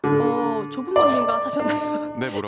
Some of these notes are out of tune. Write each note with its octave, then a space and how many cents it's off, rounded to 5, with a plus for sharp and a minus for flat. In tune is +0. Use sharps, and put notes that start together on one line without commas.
D3 -25
D5 +10
D4 +35